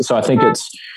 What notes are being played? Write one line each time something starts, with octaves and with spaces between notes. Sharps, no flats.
A4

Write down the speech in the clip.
So I think it's,